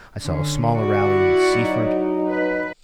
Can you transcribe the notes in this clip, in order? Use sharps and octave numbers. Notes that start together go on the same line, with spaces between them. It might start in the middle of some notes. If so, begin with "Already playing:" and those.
D3 C#4
E4 F#4 D5
F#3 D#4
B4